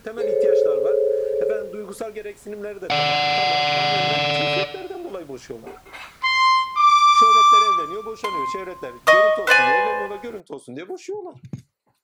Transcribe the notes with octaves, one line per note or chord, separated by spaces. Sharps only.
G#4 A4 C5 C#5
D5 F#5
C6
D6
C6
D#5 C#6 D#6
B4 C5 D5 G#5